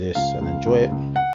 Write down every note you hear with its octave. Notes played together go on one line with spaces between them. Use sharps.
C#2 F5
C#2
C#2
C#2
F#5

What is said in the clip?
this and enjoy it,